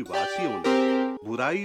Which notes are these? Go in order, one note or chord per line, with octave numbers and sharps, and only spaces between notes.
G4 D5 G5
C4 G4 A#4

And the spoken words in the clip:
वासियों ने बुराई